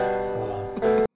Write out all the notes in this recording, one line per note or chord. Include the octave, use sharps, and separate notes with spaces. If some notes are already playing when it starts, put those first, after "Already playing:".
Already playing: B2 G3 D4 F#4
B2 A3